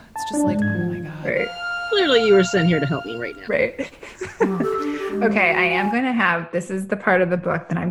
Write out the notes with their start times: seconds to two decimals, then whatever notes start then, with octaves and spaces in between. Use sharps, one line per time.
0.16 A5
0.34 D4
0.47 G#2
0.62 G#6
0.75 F3
1.39 F5 F6
4.44 G4
4.63 A4
4.79 D4
4.98 G4
5.12 G#3
5.37 F#4
5.70 G#5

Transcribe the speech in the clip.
It's just like, oh my god. right. Clearly, you were sent here to help me right now. Right. Oh. okay, I am going to have this is the part of the book that I'm